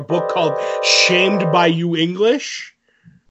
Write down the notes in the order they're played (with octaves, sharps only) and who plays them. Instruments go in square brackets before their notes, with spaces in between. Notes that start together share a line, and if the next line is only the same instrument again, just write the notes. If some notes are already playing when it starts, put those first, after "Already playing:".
[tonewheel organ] G4 A4 B4 C5 D5 D#5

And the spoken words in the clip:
book called "Shamed by You English."